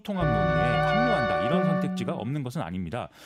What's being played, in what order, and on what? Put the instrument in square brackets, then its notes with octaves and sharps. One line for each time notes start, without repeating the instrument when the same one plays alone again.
[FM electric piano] A#1 D#3 [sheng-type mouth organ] F#4 D5 [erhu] F#5
[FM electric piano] F#3